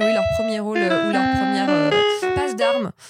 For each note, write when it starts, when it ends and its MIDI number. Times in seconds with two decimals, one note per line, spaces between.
0.01 0.60 76
0.75 0.86 65
0.90 1.09 64
1.13 1.65 60
1.67 1.89 62
1.91 2.16 68
2.22 2.54 66
2.61 2.79 73